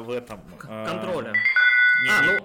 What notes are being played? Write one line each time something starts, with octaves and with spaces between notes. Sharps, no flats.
B6
C7
F#6